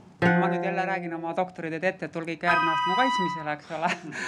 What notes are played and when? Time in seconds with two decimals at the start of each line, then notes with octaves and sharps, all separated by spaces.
0.22 F3 F#5
2.48 B5 D#6 G6 D#7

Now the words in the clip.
ma nüüd jälle räägin oma doktoritööd ette, et tulge ikka järgmine aasta mu kaitsmisele, eks ole.